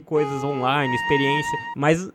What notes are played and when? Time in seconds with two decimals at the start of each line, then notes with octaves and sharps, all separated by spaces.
0.16 G#4
0.83 A#5